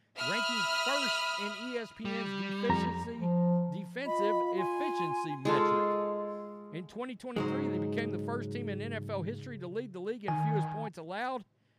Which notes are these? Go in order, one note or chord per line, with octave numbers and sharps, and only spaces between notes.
E5 B5 D#6 F6
G3
F2 A#5
F3
F4 D#5 B5
G#5 C6
G#3 F4 A4
G#2 C#3 F#3 G#3 D#4 C5
D#3 G#5